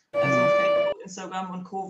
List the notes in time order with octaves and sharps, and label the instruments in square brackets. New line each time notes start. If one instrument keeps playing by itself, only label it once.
[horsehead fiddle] D5